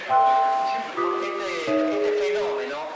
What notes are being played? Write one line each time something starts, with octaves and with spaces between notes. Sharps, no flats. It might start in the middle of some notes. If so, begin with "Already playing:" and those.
E5 G5 C6 E6 F#6
F4 G4 D6 D#6 B6
D#4 C#5 E5 D#6
G#4